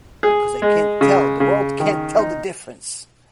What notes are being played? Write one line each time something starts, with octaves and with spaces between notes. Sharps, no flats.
G#4
G#3
C#3
C#3
D#3
D#4